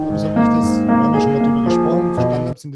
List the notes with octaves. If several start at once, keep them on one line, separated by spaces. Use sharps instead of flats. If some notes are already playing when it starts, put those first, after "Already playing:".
Already playing: D#3
G#2
A#3
G#2
A#3
G#4
A#3
F3
F3
B2